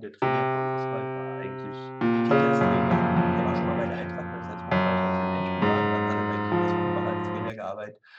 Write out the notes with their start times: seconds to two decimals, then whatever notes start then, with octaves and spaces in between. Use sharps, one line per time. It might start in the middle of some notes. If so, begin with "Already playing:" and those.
0.22 C3
2.01 A#2
2.31 C#3
2.61 F#2
2.91 F2
3.16 F2
4.72 F#2
5.62 G#2
6.52 F3